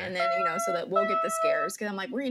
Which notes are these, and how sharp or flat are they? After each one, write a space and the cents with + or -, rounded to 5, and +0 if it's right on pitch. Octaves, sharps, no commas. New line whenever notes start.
E5 +45
E5 -15